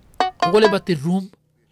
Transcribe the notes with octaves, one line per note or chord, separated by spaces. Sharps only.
F#4
F4
E4